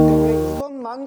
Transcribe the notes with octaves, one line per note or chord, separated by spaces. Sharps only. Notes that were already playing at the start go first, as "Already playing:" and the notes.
Already playing: D#2 D#3